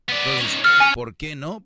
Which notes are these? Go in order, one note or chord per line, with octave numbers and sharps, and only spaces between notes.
B3 D5
C#4 D#4
A4 F#5 F6
C#4 G#5 C#7